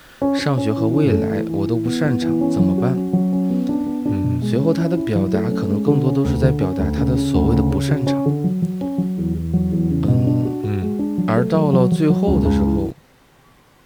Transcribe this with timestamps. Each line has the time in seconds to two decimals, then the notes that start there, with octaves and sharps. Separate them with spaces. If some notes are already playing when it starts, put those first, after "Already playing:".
0.22 C#4
0.39 C#4
0.58 C#4
0.77 E3
0.94 C#4
1.12 A3
1.30 E3
1.49 E3
1.67 E3
1.85 B3
2.04 B3
2.22 E3
2.41 C#4
2.59 F#3
2.78 F#4
2.96 C#4
3.13 F#3
3.33 C#4
3.50 B3
3.69 D4
3.86 B3
4.06 D4
4.24 B2
4.42 G#3
4.60 C#4
4.78 E4
4.97 E4
5.15 F#3
5.33 A3
5.51 C#4
5.70 G#3
5.88 D3
6.06 C#4
6.24 D2
6.43 D3
6.61 C#4
6.79 D2
6.98 C#3
7.15 C#3
7.34 D2
7.52 C#3
7.71 C#3
7.88 F#4
8.07 C#4
8.26 D3
8.44 F#3
8.62 F#3
8.81 C#4
8.98 F#3
9.17 E2
9.35 E2
9.53 F#3
9.72 E2
9.90 C#3
10.08 B2
10.27 D4
10.45 F#4
10.63 F#4
10.82 G#3
10.99 D4
11.18 F#3
11.36 A3
11.54 F#3
11.73 F#3
11.92 F#3
12.10 F#3
12.27 C#2
12.45 C#2
12.65 E3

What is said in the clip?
上学和未来我都不擅长，怎么办？嗯随后他的表达可能更多都是在表达他的所谓的不擅长。嗯嗯，而到了最后的时候，